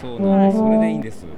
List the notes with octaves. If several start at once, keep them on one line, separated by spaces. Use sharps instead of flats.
G3
A3